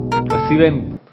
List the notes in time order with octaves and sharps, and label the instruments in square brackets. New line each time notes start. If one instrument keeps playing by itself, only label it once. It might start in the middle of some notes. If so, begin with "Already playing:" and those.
Already playing: [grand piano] B1 B2 G#3
[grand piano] G#3 [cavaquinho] A#4
[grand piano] B2
[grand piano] F#1 [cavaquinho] A4
[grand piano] F2 D3
F#1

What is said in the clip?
reciben